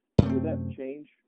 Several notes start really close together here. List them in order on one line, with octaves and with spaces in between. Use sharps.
F#2 C3 A3 C4